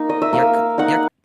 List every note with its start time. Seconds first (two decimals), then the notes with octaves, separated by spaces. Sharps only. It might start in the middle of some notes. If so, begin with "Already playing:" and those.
Already playing: A#3 D#4
0.09 D#5
0.22 E5
0.33 A#3 F5
0.78 D#4 F#5